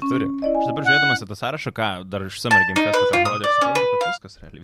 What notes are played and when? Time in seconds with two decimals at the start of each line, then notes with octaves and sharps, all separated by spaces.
0.02 C#4
0.42 E4 D5 D#5
0.55 G#5
0.85 F#5
2.51 A5
2.76 D#4
2.94 B4
3.13 F4
3.25 D#6
3.44 D5
3.61 C#4
3.75 B4
4.01 F5